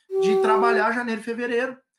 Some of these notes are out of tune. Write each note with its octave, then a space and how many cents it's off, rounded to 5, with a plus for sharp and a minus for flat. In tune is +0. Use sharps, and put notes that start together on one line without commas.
G4 -35